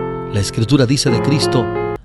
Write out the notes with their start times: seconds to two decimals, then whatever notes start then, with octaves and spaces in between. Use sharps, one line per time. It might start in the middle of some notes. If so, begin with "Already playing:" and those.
Already playing: C3 F3 A4
1.08 A2 F3 G#4
1.42 F4
1.75 G#4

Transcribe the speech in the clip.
La Escritura dice de Cristo,